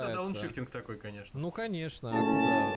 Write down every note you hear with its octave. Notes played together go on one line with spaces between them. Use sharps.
F#1 A2 C#4 A5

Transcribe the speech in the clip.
Ну, это дауншифтинг такой, конечно. Ну, конечно, а куда?